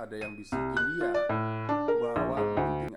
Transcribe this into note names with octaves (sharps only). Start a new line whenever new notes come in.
D#7
C2
F#6
F4
D5
A2
D4
A#4
A#1
G#2
D2